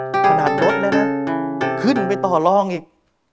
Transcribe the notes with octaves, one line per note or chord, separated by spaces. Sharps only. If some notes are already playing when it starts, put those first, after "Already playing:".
Already playing: C3
G4
G3 G#4
A4
C#3 A4
A#4
C#3 A4
E3
C3 A4
C3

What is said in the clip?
ขนาดลดแล้วนะขึ้นไปต่อรองอีก